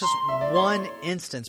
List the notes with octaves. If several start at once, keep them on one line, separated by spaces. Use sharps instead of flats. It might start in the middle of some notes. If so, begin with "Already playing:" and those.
A#5 C6
E5
D5
C#5 C6